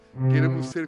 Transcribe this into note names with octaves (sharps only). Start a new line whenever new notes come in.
C3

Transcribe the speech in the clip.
queremos ser